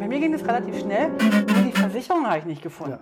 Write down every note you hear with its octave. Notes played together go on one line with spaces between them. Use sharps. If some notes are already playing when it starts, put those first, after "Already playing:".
Already playing: F3 G3
G3
F#3 G#3
C4 D4
C#4
C4
A3 B3 C#4
G#3
G#3
G3
G3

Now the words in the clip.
Bei mir ging es relativ schnell, nur die Versicherung habe ich nicht gefunden.